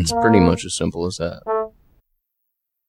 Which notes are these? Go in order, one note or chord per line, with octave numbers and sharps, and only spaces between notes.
A#3
A3